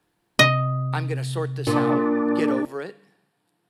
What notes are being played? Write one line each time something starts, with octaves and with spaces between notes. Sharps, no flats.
C3 D#5
A#2 D4